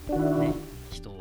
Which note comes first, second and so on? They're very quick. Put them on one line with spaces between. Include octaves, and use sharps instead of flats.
D4 F#4 D#3 E4